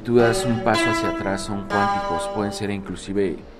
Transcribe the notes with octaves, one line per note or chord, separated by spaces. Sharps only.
F#3
E4
G3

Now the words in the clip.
tú das un paso hacia atrás, son cuánticos, pueden ser inclusive